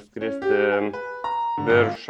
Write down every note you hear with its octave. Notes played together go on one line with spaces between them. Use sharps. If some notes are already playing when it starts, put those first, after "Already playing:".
C#4
G4
G#5
B4
A#5
D3
G#1
F4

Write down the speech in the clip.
skristi virš